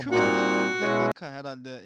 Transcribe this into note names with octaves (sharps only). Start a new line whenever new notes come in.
A#2 G3 C4 D#4 F#4
B2 G#3 C#4 E4